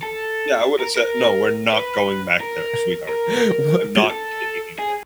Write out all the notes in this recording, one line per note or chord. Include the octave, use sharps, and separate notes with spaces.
A4
A#4
A#4
B4
A#4
A#4
A4
G#4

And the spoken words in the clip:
Yeah, I would have said no. We're not going back there, sweetheart. I'm not taking you there.